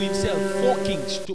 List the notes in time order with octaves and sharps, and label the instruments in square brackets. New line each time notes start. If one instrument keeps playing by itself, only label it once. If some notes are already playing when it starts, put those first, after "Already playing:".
Already playing: [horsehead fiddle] G3 [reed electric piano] F#4
[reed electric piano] C#5
D5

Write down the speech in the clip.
himself four kings, to,